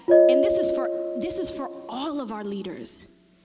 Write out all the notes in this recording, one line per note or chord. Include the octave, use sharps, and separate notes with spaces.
F4 C#5 D#5